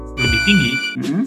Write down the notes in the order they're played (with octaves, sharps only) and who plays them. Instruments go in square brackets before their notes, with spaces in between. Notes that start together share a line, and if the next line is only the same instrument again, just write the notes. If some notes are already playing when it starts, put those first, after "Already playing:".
[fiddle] D6 F#6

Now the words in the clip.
lebih tinggi, Hmm.